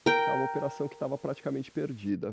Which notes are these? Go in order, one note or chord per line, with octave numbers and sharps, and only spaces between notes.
A#4 G5